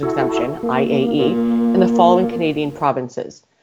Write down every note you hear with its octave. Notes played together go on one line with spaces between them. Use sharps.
E4 F#4 A4
A#3
A#2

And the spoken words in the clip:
Exemption (IAE) in the following Canadian provinces: